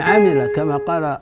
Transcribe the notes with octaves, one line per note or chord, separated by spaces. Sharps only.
G#4